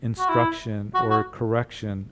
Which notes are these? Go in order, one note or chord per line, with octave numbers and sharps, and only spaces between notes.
F#4
E4
F#4
F#4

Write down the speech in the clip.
instruction or correction